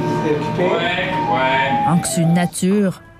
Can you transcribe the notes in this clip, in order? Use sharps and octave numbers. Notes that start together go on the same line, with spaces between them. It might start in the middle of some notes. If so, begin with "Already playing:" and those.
Already playing: A#5
A#5
G#5
A#5
G#5
G5
E5
G5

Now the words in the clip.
occupé? Ouais, ouais. Anxieux de nature,